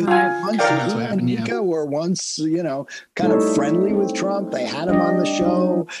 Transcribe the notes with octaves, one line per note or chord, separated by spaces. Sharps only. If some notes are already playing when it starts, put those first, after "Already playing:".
F4 G#5
A#4 D5 F5 G5
G3 A3 D#4 E4 A4 C#5
C4
G3 D4 G4 D#5
F#3 D#4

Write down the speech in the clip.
right. Once he and Mika yeah. were once, you know, kind of friendly with Trump. They had him on the show.